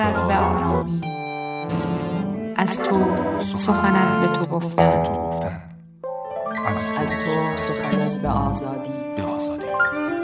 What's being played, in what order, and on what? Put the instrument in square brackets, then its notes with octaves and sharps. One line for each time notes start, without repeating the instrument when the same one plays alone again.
[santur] F4 C5 F5 A5
G#4 C6 C#6
C4 C5
F#3 A#3 B4
[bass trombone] D3 [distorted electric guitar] G5
[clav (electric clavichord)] E2 G#2 C#3 [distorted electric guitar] F3
[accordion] F#4 G4 A4 D5 F5
E2 G2 D#4 E4
[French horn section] A3 [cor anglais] F4 [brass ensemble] A4
[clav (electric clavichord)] E2
[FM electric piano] C5 [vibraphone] C#5 G5 A5
[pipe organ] A3 C#5 [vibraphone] A4 D#5 [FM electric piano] C6 B6
[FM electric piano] A#6 B6
[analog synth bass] G3
[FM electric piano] A#1 G#2 [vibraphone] E4 F5 A5